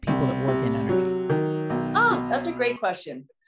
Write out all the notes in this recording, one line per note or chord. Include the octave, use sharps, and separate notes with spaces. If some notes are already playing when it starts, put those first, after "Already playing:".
C2
C3
F#3
D#3
B1
B2